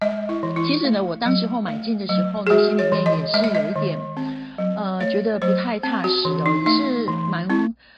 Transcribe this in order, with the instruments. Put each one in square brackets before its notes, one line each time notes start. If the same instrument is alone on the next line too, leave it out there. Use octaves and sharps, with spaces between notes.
[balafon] G#3 D#5
E4
E3
E4
A3
F#3
A3
F#3
G#4
G#3 F#4
C#5
E3
D#5
G#3 D#5
E5
D#5
D#3
C4
F#3
A3 C#5
F#3 C5
C4
F#4
E3
D#4
A3 D#4
E3
C4 E4